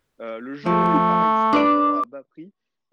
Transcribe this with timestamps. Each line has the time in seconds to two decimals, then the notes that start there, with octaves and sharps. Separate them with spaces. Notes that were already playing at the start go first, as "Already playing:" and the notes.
0.66 F3 A3
1.53 D4 B4 D5 D6